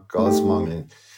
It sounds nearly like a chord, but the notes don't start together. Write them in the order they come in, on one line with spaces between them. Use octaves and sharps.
A3 D#4 G4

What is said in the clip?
Gasmangel.